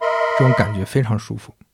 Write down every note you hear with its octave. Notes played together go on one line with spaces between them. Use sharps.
A#4 D#5 E5 B5 C6